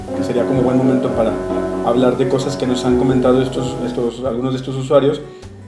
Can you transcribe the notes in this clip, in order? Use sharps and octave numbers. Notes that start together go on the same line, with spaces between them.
C4
F#2 C#4
F#2
C4
E3
E4
G#3 C#4
F#2
D#4
F#2
F#2 E4
F#2
C#3
F#3
F#2
F#2
E2 F#4
G#3
C#3
E3
E2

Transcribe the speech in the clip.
que sería como buen momento para hablar de cosas que nos han comentado estos, estos, algunos de estos usuarios.